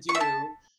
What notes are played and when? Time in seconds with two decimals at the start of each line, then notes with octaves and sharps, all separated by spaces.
0.09 C#6
0.15 E5
0.20 A5